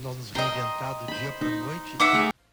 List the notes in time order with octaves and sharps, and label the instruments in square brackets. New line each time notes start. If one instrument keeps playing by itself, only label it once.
[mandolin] D#5 A#5 [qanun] G5 C6
[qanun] C5 B5
D#4
[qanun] D#4 [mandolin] E5 F#5 D6
[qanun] A3 G#4 F5